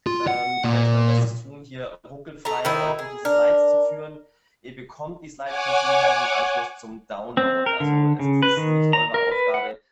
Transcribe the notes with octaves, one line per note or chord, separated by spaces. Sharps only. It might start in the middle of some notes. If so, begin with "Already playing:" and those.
F4
F#5
A#2
A3 A#5
D#3 D#4 E4
G#4
D4 A#4
C#5 F#5 G#5 D6
C4
A#4
D3
C#3
B4
D#3
A#5
A#4
B4
F#5